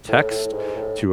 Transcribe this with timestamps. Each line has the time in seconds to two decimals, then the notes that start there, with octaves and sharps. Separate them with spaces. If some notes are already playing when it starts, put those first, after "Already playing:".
0.08 A2
0.31 A2
0.52 G#2
0.75 A2